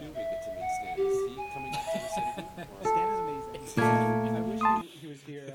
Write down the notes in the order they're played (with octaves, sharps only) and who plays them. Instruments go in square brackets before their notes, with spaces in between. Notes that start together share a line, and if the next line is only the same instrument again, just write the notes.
[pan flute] E5
F#5
F#5
G4
G#5
E5
G#5
[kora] A4
[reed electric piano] A#2 G#6 [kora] A3 A#3
[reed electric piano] A5 C6 D#6